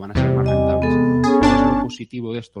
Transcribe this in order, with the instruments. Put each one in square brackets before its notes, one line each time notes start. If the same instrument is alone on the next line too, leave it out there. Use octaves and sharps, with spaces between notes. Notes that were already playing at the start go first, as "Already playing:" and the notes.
[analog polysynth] E2 C3 [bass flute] G3
[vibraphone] D#5 G#5
[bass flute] G#3 [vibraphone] B3 A4
[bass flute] C#4 [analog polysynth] G#4
[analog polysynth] G1 D4 A5